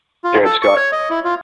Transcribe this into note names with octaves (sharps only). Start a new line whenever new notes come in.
F4
A4
C#6
C#5
D#5
E4
F4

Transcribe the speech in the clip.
Jared Scott.